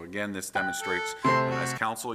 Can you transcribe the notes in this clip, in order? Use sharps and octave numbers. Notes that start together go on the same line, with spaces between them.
G5 F#6
A4
C3 A3 C4 C6
F#4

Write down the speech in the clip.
again, this demonstrates, uh, as council,